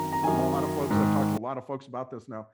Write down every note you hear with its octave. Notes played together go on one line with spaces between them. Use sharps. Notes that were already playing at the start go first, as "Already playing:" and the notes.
Already playing: F#2 D#3 A#5
A#5
F#2 D#3 G#5
G#2 D#3